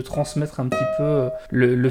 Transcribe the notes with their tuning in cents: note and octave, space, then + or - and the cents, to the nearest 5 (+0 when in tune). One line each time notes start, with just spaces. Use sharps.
D#5 -40
D#5 +35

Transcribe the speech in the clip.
transmettre un petit peu euh, le, le